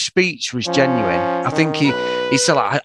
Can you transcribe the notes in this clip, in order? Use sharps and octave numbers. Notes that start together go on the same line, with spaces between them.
F3 C#4
D#3
B1 B4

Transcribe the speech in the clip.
speech was genuine. I think he, he said, like,